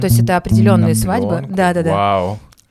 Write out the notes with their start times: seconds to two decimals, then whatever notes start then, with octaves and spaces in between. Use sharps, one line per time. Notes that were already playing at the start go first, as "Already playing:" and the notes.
0.10 A#2
0.51 A2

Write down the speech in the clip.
то есть это определенные На свадьбы. пленку? Да, да, да. Вау.